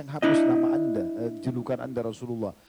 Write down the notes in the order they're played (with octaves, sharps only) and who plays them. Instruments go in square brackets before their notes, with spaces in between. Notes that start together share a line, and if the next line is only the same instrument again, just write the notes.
[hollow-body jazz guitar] D4 E4 D#5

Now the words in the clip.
menghapus nama anda, eh, julukan anda Rasulullah.